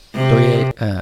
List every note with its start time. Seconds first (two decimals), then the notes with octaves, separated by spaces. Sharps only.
0.15 C3